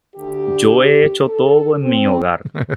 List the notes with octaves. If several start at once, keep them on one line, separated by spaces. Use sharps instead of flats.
D2 D3 G4
A4
C4